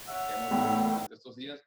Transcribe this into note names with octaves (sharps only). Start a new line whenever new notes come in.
C#5 E5 F#5
E2 A2 A3